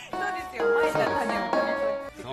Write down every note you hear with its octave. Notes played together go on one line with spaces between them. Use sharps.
F#4
G#4 A#4
D#4
D#4
C#4
A#3
C#4 D#5
C#5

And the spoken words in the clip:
そうですよ。まいた種を刈り取ってください。